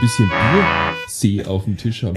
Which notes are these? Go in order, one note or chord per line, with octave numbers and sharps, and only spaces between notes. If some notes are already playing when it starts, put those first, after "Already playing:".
Already playing: B4
E2 C#3 G3 C#5
B4